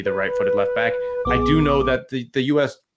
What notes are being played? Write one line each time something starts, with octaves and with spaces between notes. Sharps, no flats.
B4
A#1 B3 G#4 D6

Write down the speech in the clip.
the right-footed left back. I do know that the the U.S